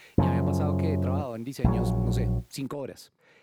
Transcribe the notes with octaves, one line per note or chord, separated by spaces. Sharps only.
F#2 C#3 F3
A#1 F#3